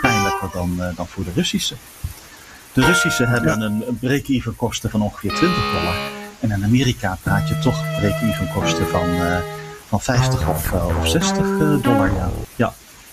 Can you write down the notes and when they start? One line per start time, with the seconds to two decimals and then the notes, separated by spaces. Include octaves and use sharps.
0.05 G4
2.82 D#4 A#4 F5
5.30 G#3 C#5 D#5
7.26 D#3 E5
8.61 E2 G#4 D5
8.94 D#5
10.14 C3
10.41 D#2
10.64 D1
10.89 E2
11.21 G3
11.85 C#4
12.06 D1